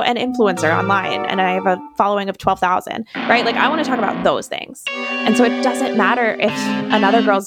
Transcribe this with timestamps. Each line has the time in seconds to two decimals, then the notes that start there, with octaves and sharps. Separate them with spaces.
0.22 B3
0.57 A2 F3 A#4 D6 E6
1.03 F#4 D5 F#5
1.35 D4
3.16 F2 A#2
4.88 B3 G4 C#5 D5
6.49 D3 G#3 C4
6.91 A3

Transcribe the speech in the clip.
an influencer online, and I have a following of twelve thousand, right? Like I want to talk about those things. And so it doesn't matter if another girl's